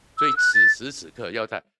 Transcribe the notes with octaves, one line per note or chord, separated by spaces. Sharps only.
E6
F#6
A6